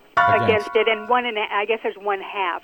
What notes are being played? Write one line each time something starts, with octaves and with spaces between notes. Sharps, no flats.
F5 B5 C#6 F6 F#6 A6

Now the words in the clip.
Against. against, it, and one and a, I guess there's one half.